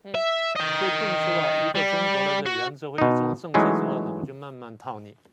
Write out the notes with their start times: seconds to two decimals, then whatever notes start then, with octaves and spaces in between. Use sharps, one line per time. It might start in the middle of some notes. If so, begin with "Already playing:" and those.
0.15 E5
0.56 D#5 G5
1.75 G3
2.46 F#4
2.98 B2 D#4
3.54 E3 F#3 G#3 A3 C#4 D#4